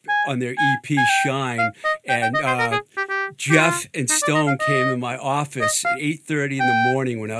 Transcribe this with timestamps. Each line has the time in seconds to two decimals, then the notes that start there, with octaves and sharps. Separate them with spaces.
0.09 G#5
0.58 G#5
0.98 G#5
1.09 G5
1.58 F5
1.85 D#5
2.09 G5
2.22 G5
2.34 D#5
2.47 C5
2.59 A#4
2.72 G#4
2.97 G4
3.10 G4
3.50 G4
3.60 F4
4.10 D#4
4.22 D5
4.35 D#5
4.47 F5
4.60 D#5
5.61 D#5
5.85 F5
6.60 G5